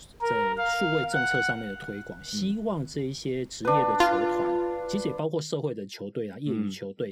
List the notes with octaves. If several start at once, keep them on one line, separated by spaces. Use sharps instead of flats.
A#4
F5
F#5
D4 B4
F4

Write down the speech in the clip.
这数位政策上面的推广，希望这一些职业的球团，其实也包括社会的球队啊，业余球队。